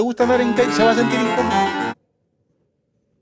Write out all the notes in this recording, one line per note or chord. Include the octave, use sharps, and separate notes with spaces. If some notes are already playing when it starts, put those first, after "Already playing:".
F2
G#3
D3
D3
F#4
C#3
A3
F3
F2
G3
D4
A#2